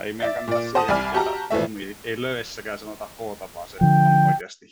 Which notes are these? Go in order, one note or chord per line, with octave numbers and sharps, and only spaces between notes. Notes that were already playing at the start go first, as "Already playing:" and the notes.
D5 E5 A6
A#2 D5
C5 F#5 A5 D#6
C2 G3 D5 G#5 B5 F6
F#4 G4 A5 A#5
G#1 E3 A3 E5
D3 F3 G5